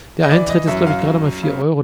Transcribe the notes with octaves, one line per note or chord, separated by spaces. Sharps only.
D#5
E3 D5
D#5
F#2 E5
F5
F#2
C#3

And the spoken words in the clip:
Der Eintritt ist, glaube ich, gerade mal vier Euro.